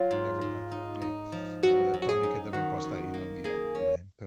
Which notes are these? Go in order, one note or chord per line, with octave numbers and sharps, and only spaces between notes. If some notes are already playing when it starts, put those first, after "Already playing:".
Already playing: F#3 F4
G#2
G#2
D#4
D#4
F3
F#2 F#4
F#2
F#4
G#4
D#4
D#3 F#4
D#3
A#3
A#3 G#4
C#4